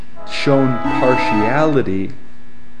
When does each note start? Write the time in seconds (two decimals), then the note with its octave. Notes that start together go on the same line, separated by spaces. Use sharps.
0.17 E3 G#3 E4
0.84 C2 B3 C#4 D#4 E5 A5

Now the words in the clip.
shown partiality